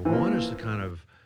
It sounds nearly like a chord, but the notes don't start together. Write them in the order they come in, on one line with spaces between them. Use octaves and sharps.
E3 F3 A#3